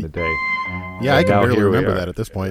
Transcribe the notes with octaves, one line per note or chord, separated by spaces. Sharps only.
C6
F#2
C5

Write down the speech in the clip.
the day. Yeah, And I can barely remember that at this point.